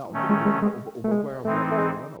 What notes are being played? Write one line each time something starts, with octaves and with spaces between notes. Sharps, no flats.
D#3 A3 C#4
G#3
G#3
G#3
A3
G#3
E3 A3 C4 D#4
A3
G#3